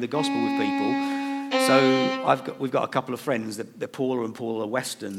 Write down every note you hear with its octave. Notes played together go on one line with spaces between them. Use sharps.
C#4
C4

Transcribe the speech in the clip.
the gospel with people. So got, we've got a couple of friends, they're Paula and Paula Weston.